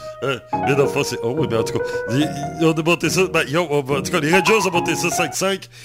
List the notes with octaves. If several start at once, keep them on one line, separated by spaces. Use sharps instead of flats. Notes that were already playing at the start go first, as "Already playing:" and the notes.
Already playing: D#5
F#2 D#3 F#3 G#5
F#5
G#4
A#4
C#2 B2 F#3 A#4
A#4
B4
B4
C#5
D#2 C#3 F#3 F5
F5
D#2 D#3 F#3
F2 D#3 F#3
G#5
B5
A#5
C#2 C#3 F3 G#5
F5
F#5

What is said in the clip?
Hein, le fond, c'est... Oh oui, mais en tout cas, ils, ont monté ça, ben, en tout cas, les Rangers ont monté ça 5-5,